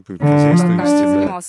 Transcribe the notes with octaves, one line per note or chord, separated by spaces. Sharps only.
D3
F3
D4